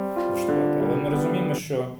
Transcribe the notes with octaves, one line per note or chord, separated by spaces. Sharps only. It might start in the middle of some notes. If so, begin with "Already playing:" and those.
Already playing: G3 C4
F4
D3
G3
B3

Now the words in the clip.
влаштувати. Але ми розуміємо, що